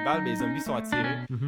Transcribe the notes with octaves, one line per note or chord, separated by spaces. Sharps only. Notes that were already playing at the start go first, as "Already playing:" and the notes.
Already playing: D#4
F#3
C#4
A3
B2 D4
C#4